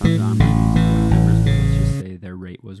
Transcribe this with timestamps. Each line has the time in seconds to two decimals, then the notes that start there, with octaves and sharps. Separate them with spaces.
0.04 A2 E3
0.40 A1 D3
0.75 A2 E3
1.11 A1
1.46 C#3